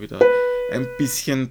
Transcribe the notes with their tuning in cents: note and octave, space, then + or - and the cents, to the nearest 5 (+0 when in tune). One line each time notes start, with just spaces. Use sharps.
B4 -5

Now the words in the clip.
wieder ein bisschen